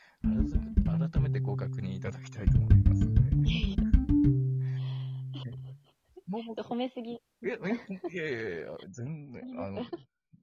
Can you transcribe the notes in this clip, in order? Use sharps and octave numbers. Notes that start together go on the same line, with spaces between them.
A3
D4
A3
G3
E3
C3
C3
A2
G2
G2
A2
C3
D3
E3
G3
A3
C4
D4
C3